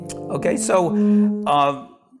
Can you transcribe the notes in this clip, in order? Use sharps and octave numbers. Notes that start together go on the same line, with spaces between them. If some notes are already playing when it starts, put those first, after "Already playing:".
Already playing: G2 D3 F3
A3
G#3